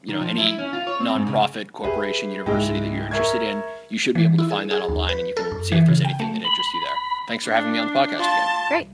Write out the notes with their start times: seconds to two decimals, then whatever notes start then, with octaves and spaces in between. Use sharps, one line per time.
0.09 D#3
0.21 F3
0.38 E4
0.58 C#4
0.73 F4
0.87 C#5
1.00 C4
1.15 G#2
1.27 C#3
1.84 G4 G#4 B4 E5
2.46 C#2 G#2 G#3 E4 D#5 G5
3.11 A#4 E5 C#6 G#6
4.15 E3
4.38 E4
4.51 G#4
4.71 G#4
4.89 D#2
5.09 B4
5.37 A4
5.52 F#2
5.72 E3
5.88 C#3
6.05 G5
6.20 A3
6.44 B5
7.44 D4
8.19 F4 F5 A5 C6 D#6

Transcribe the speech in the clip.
You know, any nonprofit corporation university that you're interested in, you should be able to find that online, and you can see if there's anything that interests you there. Thanks for having me on the podcast again. Great.